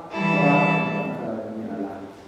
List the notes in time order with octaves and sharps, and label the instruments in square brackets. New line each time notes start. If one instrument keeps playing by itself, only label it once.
[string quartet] E3 G3 E4 A4